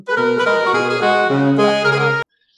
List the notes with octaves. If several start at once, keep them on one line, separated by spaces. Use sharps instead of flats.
B4
B2 A#4
B4
G#3 A#4
F#4
B2 G#4
G#4
G#3 F#4
C#3
G#3 G#4
C#3 A#4
G#4
A#4